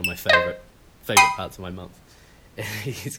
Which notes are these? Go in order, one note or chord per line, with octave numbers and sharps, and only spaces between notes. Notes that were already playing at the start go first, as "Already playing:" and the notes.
E7
C5 D#5
G5 B5 D#6 C7 D#7